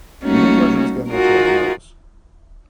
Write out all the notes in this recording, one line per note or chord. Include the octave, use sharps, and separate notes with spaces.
G3 A3 A#3 C#4 D#4 F#4
D#4 F4 F#4 G#4 A#4